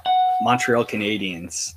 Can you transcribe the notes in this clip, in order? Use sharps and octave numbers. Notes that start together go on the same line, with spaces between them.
F#5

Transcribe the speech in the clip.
Montreal Canadiens.